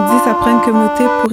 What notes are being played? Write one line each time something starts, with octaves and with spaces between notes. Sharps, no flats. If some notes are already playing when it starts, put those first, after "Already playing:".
Already playing: D4
F4
D4
D4
B4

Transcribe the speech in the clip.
dit ça prend une communauté pour